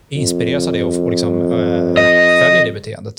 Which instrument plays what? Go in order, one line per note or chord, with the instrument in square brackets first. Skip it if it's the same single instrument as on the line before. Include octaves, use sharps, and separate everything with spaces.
[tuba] F2
[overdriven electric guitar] D#5